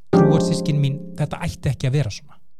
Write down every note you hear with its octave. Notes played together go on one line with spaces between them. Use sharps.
F3 G#3 C#4 D4 G4